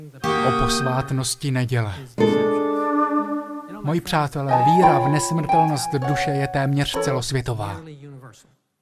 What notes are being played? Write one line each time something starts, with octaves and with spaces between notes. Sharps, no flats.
A#3 F#4 G4 D#6 G6
G#3 D4 A4
D#5 G#5 A5
F4 C#5 G5 B5
G5 G#5
C#5 F#5
A4 C#5 B5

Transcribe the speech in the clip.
o posvátnosti neděle. Moji přátelé, víra v nesmrtelnost duše je téměř celosvětová.